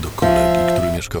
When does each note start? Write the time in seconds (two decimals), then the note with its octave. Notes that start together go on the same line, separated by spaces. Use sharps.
0.22 F3 E5